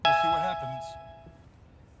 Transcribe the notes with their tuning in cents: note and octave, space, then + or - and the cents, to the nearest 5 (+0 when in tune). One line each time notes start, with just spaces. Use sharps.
E5 +10 G#5 +0